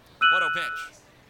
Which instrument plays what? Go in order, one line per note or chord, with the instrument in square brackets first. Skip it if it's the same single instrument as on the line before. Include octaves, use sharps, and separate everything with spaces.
[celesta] E6 F#6 D#7 F#7